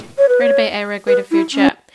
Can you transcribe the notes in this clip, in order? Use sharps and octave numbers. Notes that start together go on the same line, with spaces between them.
C#5
B4
C#5
B4
E4
C#4